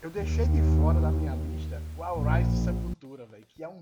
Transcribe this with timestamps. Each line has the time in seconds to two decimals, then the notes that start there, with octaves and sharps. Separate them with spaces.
0.16 D#2
2.16 A#1